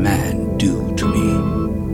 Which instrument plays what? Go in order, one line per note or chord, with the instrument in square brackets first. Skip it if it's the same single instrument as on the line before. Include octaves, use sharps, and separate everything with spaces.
[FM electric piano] C#2 E3 G#3 C6 C#6 E6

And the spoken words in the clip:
man do to me?